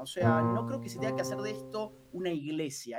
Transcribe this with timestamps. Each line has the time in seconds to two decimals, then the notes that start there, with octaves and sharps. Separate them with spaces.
0.22 A#2
0.97 C3